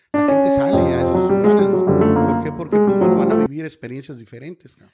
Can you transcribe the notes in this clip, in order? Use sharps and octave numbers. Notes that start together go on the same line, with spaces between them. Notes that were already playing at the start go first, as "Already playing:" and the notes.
D4
C#4
F2 C3 F3
C4
F#3
G3
G#3
G3
F#3
F#2 D3 F3 G3
A3
A#3
G#3
G3
A2 F3 F#3
G3
A3